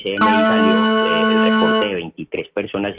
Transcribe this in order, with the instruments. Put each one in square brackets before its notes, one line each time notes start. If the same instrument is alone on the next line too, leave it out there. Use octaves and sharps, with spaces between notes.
[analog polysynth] A3 F#6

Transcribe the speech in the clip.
CMI salió eh, el reporte de 23 personas